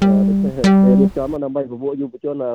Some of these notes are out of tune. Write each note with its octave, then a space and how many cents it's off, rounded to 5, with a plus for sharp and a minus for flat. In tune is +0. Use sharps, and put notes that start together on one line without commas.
G3 +5
G3 -15